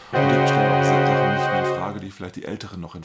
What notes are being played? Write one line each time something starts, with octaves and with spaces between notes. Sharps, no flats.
C#3 F#4 C5 D#5 F#5 G5